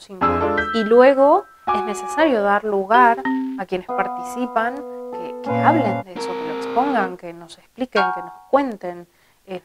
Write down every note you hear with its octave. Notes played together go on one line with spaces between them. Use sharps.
F2 D4 G#4 E6
G#3 D4 F4 A4
G6 B6
F#4 G#5 D6
C#5
G4
C4
B3 F5
A4
A#2 C#4 B4 C5 F5
C4 A#4
F#5 G#5 A#5 C#6 F6 G6